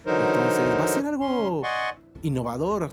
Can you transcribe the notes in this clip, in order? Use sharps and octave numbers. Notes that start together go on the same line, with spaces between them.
D3 E3 F#3 D#4 A#4 C5
C#4 C6
D5 D#5 F#5 G#5 C6 C#6